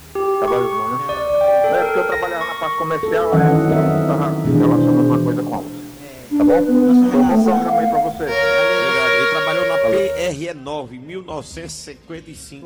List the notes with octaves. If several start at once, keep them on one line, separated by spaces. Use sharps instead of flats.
G4
C#6
D5
G5
A4
A#4
A#6
C#6
A4
D#3 E3 F#3 C#4 D#5 F#5
C4 D#4 A#4 D#5 E5
B2 E3 G#3 D4 G#4
C5
D4
B4
B3
B3
G5
A3
F#5
F5
A#4 C#5